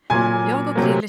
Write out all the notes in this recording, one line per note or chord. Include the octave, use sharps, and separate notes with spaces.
A#2 F#3 A#3 G#5 G#6
C3 F#3 A#3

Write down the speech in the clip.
Jag och Krille